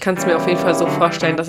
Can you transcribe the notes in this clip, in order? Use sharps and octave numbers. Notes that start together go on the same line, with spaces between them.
B2 E3 G3 A#3 C#4 E4 G4
D3 F#3
E3 G3
C#3 E3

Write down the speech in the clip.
kann es mir auf jeden Fall so vorstellen, dass